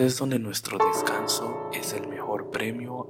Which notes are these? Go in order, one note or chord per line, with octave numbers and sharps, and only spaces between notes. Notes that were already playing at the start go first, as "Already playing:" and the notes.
A4 A5 C6 C#6